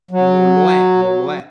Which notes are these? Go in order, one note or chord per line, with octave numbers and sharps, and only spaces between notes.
F#3